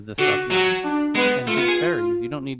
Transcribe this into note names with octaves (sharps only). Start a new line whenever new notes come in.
D3 F#4
F#3 F#4
D4
G#3 B3
A3 F4
B3
G#4
F4